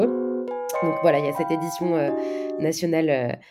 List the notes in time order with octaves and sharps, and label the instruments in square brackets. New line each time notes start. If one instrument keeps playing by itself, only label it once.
[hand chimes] B3 F#4 G#4 B4 C5
B4 G#5
C#5 D#5 G5 C6 C#7
F5 G5 B5
E4 G#5
D4 F#4 G4 D#5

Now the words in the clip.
eux. Donc voilà, il y a cette édition euh, nationale euh,